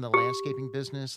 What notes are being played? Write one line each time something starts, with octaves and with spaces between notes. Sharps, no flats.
G4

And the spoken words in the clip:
the landscaping business,